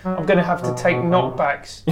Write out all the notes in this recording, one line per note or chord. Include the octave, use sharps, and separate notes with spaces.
F#3
F3
B2
B2
B2
C3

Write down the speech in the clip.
I'm going to have to take knockbacks.